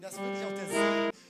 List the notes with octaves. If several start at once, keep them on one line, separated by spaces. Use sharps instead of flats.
G3
G#3 E4 A#4